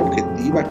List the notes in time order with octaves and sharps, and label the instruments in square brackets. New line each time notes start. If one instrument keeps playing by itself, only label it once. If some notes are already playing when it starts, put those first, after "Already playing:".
Already playing: [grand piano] F2 C#3 F#3 A3 C#4 [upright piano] G4
[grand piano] D#3 G3 A#3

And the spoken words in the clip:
objetiva,